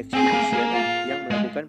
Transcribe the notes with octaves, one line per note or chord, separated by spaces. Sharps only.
C4 G#4
A#3
A#3
F4
G#3